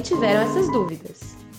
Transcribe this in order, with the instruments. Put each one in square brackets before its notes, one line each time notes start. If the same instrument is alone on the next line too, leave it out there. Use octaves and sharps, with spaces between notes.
[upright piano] D3 G#3 B3 C6
C6
B5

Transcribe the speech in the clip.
tiveram essas dúvidas.